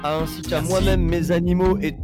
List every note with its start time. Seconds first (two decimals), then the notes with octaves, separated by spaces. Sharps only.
0.19 D4 D#4
0.57 B1
0.79 F1
1.08 G2 F3
1.65 E3 G3